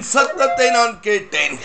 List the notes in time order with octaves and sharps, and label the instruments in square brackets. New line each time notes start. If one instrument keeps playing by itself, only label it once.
[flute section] B4
D#5
F#4
E5
F5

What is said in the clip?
சத்தத்தை நான் கேட்டேன்.